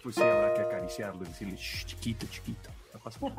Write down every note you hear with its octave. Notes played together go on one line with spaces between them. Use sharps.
F4 A#4 D#5